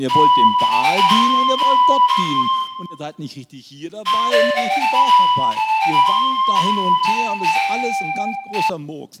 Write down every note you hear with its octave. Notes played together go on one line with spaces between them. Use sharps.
B5
B5
A5
G5
B5
C6
B5
C6
C6
D5
F#5
G5
A5
B5
B5
B5
A5
A5
G5
B5
C6
B5
A5
A5
G5
A5